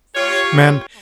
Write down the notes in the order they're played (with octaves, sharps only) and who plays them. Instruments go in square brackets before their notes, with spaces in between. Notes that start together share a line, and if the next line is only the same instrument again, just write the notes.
[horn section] F4 G4 C#5